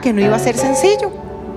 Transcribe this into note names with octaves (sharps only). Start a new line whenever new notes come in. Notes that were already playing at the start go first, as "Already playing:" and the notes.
C#3 A3 C4 E4 F#4 G4
G4 C5 C#5 F5 G#5 A5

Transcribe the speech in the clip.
Que no iba a ser sencillo,